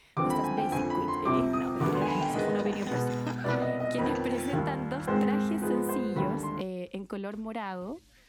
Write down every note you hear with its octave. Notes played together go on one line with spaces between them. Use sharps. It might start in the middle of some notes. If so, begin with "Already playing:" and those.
D#2 D3 F3 C4 D6
B5
G#5
G5
F2 D3 F3 G#5
B5
C6
F2 C3 F3 D6
D#6
D#2 D3 G3 B3 D6
C6
G#5
B5
G5
G#2 D#3 G#3 B3 D#5
B2 G#3 B3
C2 B2 B3 D5
D#5
D#5
F2 D#3 B3 B5
D#2 D#3 G3
G#2 D#3 G#3 C4 C5
G#2 F3 G#3 B3 B4
C5
D#2 D3 G3 B5
C6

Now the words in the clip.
Nuestras Basic Queens. Eh, no, esa fue una opinión personal. Quienes presentan dos trajes sencillos eh, en color morado.